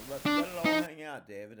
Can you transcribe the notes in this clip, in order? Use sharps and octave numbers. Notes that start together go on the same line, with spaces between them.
D4
D#4